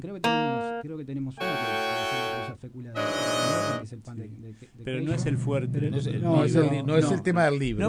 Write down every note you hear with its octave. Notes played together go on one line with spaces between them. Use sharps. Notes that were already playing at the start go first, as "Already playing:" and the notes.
A#3
A2 A3 F#4 C#5 G5
G#2 E3 F#3 D4 D#5
B2 D3 F3 G3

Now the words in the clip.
Creo que tenemos creo que tenemos una que puede ser la que usa fécula de, mandioca, que es el pan de, Pero no es el fuerte. no, es, el, tema del libro.